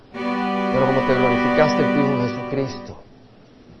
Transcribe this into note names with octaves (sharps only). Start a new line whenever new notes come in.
G3 B3 F#4 G4 D5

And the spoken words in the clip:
pero como te glorificaste en tu Hijo Jesucristo.